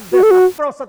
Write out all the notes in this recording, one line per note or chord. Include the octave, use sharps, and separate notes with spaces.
F#4
A4
F#4